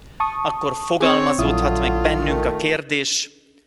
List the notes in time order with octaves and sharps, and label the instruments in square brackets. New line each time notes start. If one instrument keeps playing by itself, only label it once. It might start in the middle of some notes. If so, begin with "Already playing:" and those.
[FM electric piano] A5 C#6 D#6
[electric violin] C4 C#5 [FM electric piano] G#4
[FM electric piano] A#1 E4 D#6 [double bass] D3 F#3 [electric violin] F4
[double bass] D#3 A3